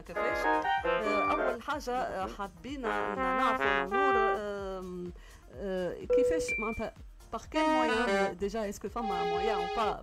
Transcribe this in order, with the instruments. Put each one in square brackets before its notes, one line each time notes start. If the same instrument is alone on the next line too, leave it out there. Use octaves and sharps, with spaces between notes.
[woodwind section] C#2 G#3 D4 F4 G#4
D#4 F#4 A#4 C5 G#5
F#5 G5 A#5
E3 F3 C4
G2 D6
F#3 G#3 A3 D#4 C5 F5
[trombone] G#2
C4
C#3
G4
[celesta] B4
D7
[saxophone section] D#4
B3
G3
[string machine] G#4 [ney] G5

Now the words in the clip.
كفاش. أول حاجة حبينا أن نعرفوا أنا ونور كيفاش معناتها par quel moyen هو ديجا اسكو فما مويان أو با